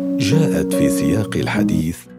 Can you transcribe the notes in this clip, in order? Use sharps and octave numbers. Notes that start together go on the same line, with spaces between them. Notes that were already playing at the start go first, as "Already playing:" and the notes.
Already playing: F#3 C#4 C#5
F#3 A#4
C#4 C#5
A#2
G#3 D#4